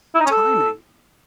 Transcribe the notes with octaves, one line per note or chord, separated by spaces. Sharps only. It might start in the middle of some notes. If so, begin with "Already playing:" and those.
E4
D#4
C#4
A4